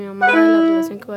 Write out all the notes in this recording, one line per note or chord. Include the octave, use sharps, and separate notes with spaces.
F#5
B4
E4